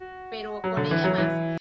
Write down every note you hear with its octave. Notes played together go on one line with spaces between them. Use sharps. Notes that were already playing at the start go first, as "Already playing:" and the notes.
Already playing: F#4
F#3
D3
E3
F#3
E3